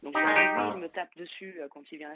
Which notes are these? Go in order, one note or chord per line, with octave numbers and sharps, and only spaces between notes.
D#4 G4
D#3 G#3
D#4 G4
G#2